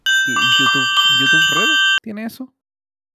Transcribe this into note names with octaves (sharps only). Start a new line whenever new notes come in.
G6 F#7
D6
G7
F#7
D6
D6 G7
G6
F#7
D6